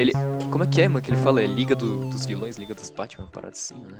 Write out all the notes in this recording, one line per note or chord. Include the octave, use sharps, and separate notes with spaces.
C#3
C3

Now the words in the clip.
ele- Como é que é, mano, que ele fala? É Liga do- dos Vilões, Liga dos Batman, parada assim, mano.